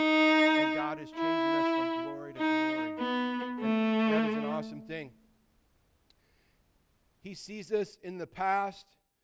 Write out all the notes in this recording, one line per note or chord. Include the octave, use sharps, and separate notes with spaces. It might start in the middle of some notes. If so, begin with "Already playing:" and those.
Already playing: D#4
E4
D#4
B3
A3